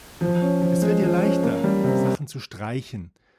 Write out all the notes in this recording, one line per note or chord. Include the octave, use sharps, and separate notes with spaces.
F3
C#4
F3
G#3
F3
C#4
A#3
G3
C3